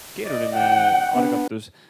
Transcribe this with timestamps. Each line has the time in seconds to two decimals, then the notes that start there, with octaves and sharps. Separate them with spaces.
0.25 D5 D#5
0.55 F#5 G5
1.13 B3 D4